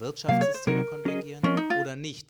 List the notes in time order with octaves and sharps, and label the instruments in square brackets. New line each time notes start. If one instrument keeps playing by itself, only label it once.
[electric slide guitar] C3 F#3 A#3 [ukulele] F5
[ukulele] C#5
C5
[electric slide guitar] C3 F#3 C4 D#4 F#4 [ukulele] A#4
[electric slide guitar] F#3 C#4 G#4 D#5
[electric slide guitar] F3 C4 F4 A#4 D#5 [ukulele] C#4
[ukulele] D#4
F4